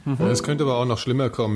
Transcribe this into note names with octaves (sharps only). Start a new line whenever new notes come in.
C3 E3 G3 A#3 B4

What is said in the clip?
Mhm. Mhm. Es könnte aber auch noch schlimmer kommen.